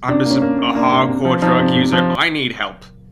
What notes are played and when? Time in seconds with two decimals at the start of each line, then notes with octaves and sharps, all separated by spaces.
0.08 C3 D4
0.25 A#3
0.30 C#4
0.42 A#3
0.59 A#3
0.75 A#3 D4
0.92 C3
1.09 C3
1.25 F3
1.42 F3 D#4
1.59 C3
1.75 C3
1.93 F3